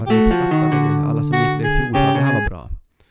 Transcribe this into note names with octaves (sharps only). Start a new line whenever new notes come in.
G4
A3 F#4
F3
D#3
D3
F#4
G#4
C#3 G4
C#3
G#4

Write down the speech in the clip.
varit uppskattad och det, alla som gick det i fjol sa att det här var bra.